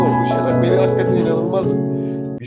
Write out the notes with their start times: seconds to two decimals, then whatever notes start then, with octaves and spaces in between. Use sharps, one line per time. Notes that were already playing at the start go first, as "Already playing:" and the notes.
Already playing: B2 A3 C#4 G#5 B5
0.12 G#5 B5
0.30 C#5 E5
0.50 B2 A3 C#4 B4 D#5
0.69 A4 C#5
0.88 G#4 B4
1.06 C#3 F#3 A3 C#4 A4
1.25 G#4
1.63 C#3 F#3 A3 C#4 G#4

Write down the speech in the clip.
olduğu şeyler. Meri hakikaten inanılmaz bir